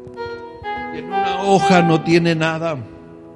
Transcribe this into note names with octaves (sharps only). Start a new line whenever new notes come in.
A#4
G#4
G4
G4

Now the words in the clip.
que en una hoja no tiene nada,